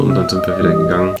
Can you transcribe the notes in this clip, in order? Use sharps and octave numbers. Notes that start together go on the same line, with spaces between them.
E5
D#5
D5
G2 E3 G3 D#5